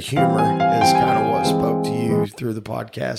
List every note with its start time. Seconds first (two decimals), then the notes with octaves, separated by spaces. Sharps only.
0.16 E3 G3 C4 F5
0.38 G#5
0.60 F5
0.81 E3 G3 C4 G5
0.95 G#5
1.08 G5
1.45 E3 G#3 C4
2.09 E3 G#3